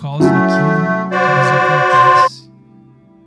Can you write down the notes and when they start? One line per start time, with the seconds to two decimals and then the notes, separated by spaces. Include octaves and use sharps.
0.20 F#3 A3 C#4 E4
1.11 F#4 C5 D5
1.90 C6